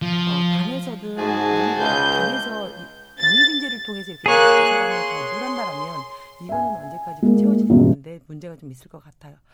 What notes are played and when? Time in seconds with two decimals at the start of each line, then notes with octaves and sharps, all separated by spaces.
0.02 F3
1.18 G#2 F#4 G#4 A5
1.80 C#2 G6
3.20 A6
4.26 A#3 G#4 C#5 F#6
4.92 C6
6.49 E5 G#5
7.22 G#3 A#3
7.70 A1 E2 G2 B2